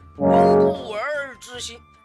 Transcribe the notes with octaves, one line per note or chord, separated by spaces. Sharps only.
F#2 C#3 G#3 A#3